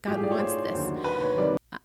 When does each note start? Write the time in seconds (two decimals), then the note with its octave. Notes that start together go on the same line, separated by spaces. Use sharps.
0.07 A2 F3 A3 G4
0.16 G#4
0.23 D5
0.32 C#5
0.40 C5
0.73 D#2 D3 F#3
1.04 B4
1.21 C#5
1.37 C3 D#3 G3 D5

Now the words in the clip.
God wants this.